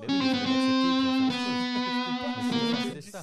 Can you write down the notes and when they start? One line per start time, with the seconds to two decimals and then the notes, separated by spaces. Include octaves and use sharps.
0.09 C#4
0.21 C4
0.33 B3
0.46 C4
1.30 B3
2.52 A#3
2.74 B3